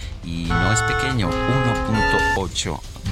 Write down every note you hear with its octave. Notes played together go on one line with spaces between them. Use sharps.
A2 A4 F#5 C#6
C4 G#4
C#3 B3 A5 F6